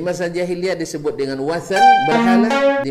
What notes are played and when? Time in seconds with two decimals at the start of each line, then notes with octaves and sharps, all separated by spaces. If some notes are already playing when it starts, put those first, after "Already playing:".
1.76 G5
2.11 A#3
2.50 C#4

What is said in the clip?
masa jahiliyah disebut dengan wasan berhala, di